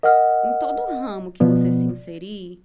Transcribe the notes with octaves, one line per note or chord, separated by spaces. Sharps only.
A#4 D#5 F#5 F6
B2 F3 B3 D5